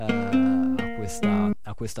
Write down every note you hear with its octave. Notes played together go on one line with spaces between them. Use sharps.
A#3
C4
A#3
G#3